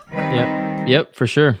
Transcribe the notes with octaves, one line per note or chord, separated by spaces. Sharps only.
D#3 G3 C4 B4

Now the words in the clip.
yeah. Yep, for sure.